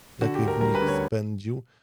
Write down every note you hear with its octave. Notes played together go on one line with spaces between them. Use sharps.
D3 F#4
G4
D2
A#4
G3 A#4
B4
D2
C#5